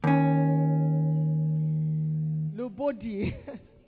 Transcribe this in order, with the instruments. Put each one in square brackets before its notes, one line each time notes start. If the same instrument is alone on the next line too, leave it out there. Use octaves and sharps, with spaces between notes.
[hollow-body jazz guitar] D#2 C#4